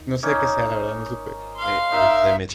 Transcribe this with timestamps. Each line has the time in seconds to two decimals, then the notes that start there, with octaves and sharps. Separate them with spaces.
0.23 A#3 C#4 D#4
1.56 F5 C6
1.92 D#4 A#4 E5 E6